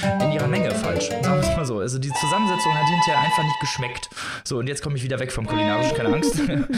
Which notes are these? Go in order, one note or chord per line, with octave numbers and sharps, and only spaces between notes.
G3
D#4
B2
D#4
A3
E3
D4
A#3
F#3
E4
A5 B5
D#4
A#4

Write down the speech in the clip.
in ihrer Menge falsch, sagen wir es mal so. Also die Zusammensetzung hat hinterher einfach nicht geschmeckt. So, und jetzt komme ich wieder weg vom kulinarischen, keine Angst,